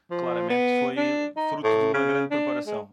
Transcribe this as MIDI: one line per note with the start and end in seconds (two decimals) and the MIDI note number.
0.11 0.49 53
0.50 0.89 59
0.97 1.26 62
1.36 1.55 63
1.64 1.91 45
1.94 2.24 49
2.31 2.60 62
2.67 2.80 56